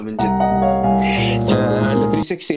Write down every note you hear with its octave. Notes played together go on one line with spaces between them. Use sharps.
C2 F#5 A#5
D#5 F#5
C2
C#5 F5
C2 F5 G#5
A#2
G#2 G#4 C5
G#4
G#2
A#4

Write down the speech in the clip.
من جد. فال 360